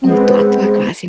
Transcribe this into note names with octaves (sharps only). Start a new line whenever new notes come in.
G#3 B3 C4